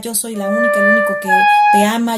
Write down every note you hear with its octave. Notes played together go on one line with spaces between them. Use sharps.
D5
G#5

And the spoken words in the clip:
yo soy la única, el único que te ama,